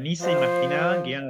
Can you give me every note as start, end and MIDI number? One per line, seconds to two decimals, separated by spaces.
0.21 1.17 53
0.21 0.95 72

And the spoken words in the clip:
ni se imaginaban que iban